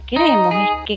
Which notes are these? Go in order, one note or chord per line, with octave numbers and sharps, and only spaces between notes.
D#4
G#4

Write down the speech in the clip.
queremos es que